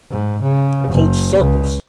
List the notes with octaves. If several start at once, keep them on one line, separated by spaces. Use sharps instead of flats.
G#2
C#3
F#1
C#2